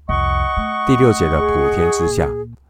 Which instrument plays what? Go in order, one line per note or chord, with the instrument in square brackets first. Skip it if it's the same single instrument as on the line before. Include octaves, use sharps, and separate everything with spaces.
[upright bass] C2 F2 [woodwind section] D#5 F#5 C#6
[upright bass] A3
[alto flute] G#4
[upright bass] A#2